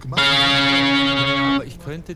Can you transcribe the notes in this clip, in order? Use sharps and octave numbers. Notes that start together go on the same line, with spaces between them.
C#4 F5